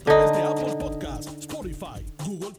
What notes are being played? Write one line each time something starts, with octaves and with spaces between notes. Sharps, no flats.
D3 D#4